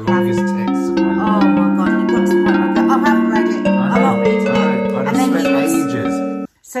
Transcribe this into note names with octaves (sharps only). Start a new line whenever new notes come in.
G3 F4
G3
C#4
G3 E4
G3
D4
G3
A#3 E4
F4
G3
F4
G3 E4
D4
A#3 E4
A#3 E4
A#3 F4
G3 D5
G3 A#4
G3 A4
C#5
G3 A#4
G3
C#4
C#4 C#5
C#4
C#4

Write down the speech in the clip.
longest texts of my life Oh my god! It got to the point where I go, I haven't read it. I I'm not reading I know. it. I'd have spent ages So